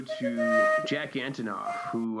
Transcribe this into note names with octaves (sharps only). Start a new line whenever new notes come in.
D#5
C#5
D#5
F5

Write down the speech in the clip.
to Jack Antonoff, who